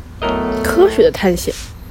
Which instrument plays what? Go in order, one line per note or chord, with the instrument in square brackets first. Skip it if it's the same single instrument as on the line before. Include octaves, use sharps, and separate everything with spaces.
[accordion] A2 [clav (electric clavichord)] F#3 A#4 D#5 [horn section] A3 [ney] B3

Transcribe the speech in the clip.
科学的探险。